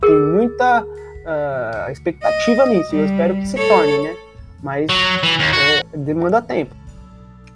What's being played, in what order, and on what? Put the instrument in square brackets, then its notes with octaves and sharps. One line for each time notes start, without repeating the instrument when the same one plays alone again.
[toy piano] G#4 A#4
[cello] D#5
G3
A4 C#5
[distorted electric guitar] F#3
E3
D#2
F#4